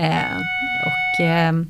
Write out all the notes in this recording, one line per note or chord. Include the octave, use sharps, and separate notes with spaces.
F#5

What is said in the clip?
Eh, och eh,